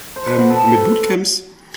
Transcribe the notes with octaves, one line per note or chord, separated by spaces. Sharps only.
C5
B4
F#5
A4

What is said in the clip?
ähm, mit Bootcamps.